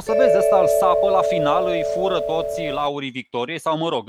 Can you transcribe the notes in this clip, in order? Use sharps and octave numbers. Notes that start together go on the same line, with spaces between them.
A4 C#5 D5 E5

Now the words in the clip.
să vezi, ăsta îl sapă la final, îi fură toți laurii victoriei sau mă rog,